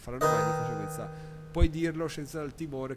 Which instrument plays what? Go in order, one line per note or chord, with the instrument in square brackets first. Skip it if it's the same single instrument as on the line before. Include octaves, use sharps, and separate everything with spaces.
[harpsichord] D#3 A#4 B4 D#5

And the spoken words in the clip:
faranno mai, di conseguenza puoi dirlo senza il timore